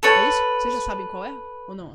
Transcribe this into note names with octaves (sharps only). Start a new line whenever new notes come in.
A4 B4 C#5